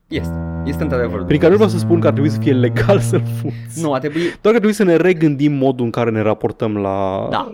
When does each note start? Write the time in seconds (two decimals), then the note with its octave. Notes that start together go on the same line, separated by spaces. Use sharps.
0.14 E2
1.05 F2
1.51 A2
2.43 A#2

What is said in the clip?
este. Este într-adevăr. Prin care nu vreau să spun că ar trebui să fie legal să-l fuți. Nu, a trebui... Doar că ar trebui să ne regândim modul în care ne raportăm la, Da.